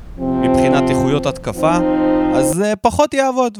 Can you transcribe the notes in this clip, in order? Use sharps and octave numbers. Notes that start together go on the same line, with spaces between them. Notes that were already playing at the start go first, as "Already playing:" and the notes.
C3 F3 C4
F3 C4 D#4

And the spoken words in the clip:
מבחינת איכויות התקפה, אז זה פחות יעבוד.